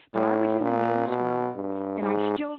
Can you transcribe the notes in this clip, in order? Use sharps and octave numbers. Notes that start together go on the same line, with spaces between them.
A2
A#2
B2
G2
G#2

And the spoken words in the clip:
But I was in the newsroom and I still